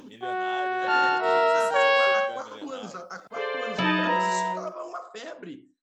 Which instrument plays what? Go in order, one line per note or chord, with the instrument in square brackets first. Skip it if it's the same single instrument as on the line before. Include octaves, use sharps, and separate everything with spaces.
[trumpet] F#4
[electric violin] A5 F6
A#4 E5
[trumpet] C#5 [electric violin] G5
[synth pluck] G#4 A4 F5 [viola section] C5 D5
[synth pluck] F#3 [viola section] D#4 D#5 A5 [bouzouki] E4
[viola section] F#3 [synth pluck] B4 [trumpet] A#5